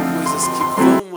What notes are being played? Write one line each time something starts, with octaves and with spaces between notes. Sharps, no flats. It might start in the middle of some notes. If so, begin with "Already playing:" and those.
Already playing: D3 F3 A3 C4 D#4
C6
C6
C6
F#3 A3 C4 E4 C6